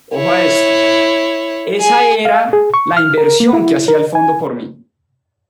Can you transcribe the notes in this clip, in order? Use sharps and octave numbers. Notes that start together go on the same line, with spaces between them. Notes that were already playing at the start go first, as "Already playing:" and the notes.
E4 C#5
G#4
F5
G#4
C#6
F6
A#4
A#3
E4
A#4
G#5